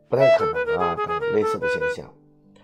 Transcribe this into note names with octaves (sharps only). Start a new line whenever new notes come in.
E5
A4
B4
A#4
G#4
G#4
G#4
A#4
A4
B4
B4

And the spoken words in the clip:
不太可能啊等类似的现象。